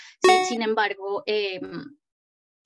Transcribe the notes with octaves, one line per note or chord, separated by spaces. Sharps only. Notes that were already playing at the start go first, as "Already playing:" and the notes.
F#4 F#5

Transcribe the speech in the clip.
¿sí? Sin embargo, em,